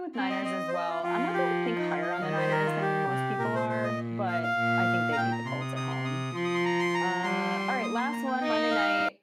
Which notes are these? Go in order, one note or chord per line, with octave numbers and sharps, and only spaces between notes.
C4
D#5
D#5
C5
D#5
F4
F3 F4
G4
F4
D#4
F4
D#5
F5
D#3 D#5
C5
A#4
F4
G4
C3
A#2 A#4
C5
C5
D#5
F5
F5
A#2
A#5
A#2 G5
A#5
C3 C6
D#6
D#6
C6
D#6
F3 C6
D#6
C6
A#5
C6
A#5
G3 C6
A#3 D#6
C6
A#5
G5
D#4 D#5
F5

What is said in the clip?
with Niners as well. I'm like I think higher on the Niners than most people are, but I think they beat the Colts at home. Uh, all right, last one Monday night.